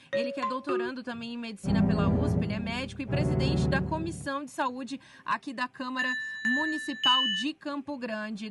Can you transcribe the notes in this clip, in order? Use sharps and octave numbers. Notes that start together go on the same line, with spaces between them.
C#5
C6
F#4
G#1 E2 A#2 G3
G#1 D2 G2 C3 E3 F#3
A6
A6
F#7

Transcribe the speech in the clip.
Ele que é doutorando também em medicina pela USP, ele é médico e presidente da Comissão de Saúde aqui da Câmara Municipal de Campo Grande.